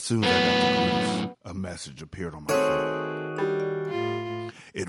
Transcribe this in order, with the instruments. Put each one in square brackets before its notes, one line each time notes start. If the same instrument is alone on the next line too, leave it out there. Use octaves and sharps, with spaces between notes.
[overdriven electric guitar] F#2 A2 [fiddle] B3
[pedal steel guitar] D#3 F#4 G#4 [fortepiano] A3 C4 [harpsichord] C#5
[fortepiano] G3
[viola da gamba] A2 F4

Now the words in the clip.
soon as I got to Greece, a message appeared on my phone. It